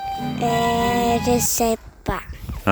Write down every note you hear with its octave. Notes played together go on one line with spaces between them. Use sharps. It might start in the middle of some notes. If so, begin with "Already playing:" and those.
Already playing: G5
F2 D3 G#3 B3
F2 C3 D#3 B5
B2 G3 B3 B5
F2 D3 G#3 G#5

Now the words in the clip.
Euh, je sais pas.